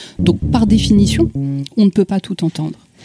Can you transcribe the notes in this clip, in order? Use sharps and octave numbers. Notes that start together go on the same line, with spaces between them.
F#2 A2
D#2 A2 D3
B1 F#2 C#3
D2 A2 C3
C#3